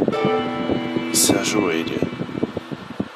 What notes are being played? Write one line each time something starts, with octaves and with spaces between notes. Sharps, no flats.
B2 E4 A4 D5 G5